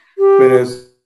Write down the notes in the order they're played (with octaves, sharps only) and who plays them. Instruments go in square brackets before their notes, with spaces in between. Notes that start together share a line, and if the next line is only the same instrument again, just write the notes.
[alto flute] G4